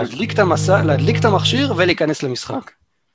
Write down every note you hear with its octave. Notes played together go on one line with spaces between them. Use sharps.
G#2 D#3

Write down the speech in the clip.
להדליק את, המסע, להדליק את המכשיר ולהיכנס למשחק.